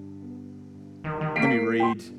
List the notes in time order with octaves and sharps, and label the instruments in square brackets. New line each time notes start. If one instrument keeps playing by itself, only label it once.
[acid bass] D#3
D#3
[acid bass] A#3 [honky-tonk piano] B6 C7 D7
[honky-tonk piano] G5 C6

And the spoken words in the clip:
Let me read.